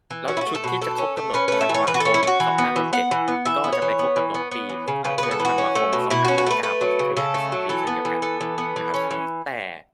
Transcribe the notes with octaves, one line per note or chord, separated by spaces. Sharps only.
E3
C#4 F#4
E4
F#4
A3
A4
B2 F#4
B2 A4
C#4
A3
C#4 B4
A3 B4
E5
E3
C#5
E3 B4
F#4
A4
C#4
E4
A3
F#4
E3
B3
E3
B3 F#5
E3
B3
E3 E5
B3
C#5
E3
B3
E3
B3
B3
E3
C#3
C#3 B4
B3 B4
A4
E3
F#4
C#4
A3
B2
B2 E4
C#4 F#4
F#4
A3 B4
A3 B4
F#3
C#3
C#3 A4
A3
F#3
E3 A4
B3
E3
B3 A4
E3
B3
E3
C#4
E3